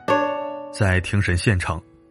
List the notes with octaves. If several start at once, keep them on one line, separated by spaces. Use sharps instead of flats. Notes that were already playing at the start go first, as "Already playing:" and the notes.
D4 C#5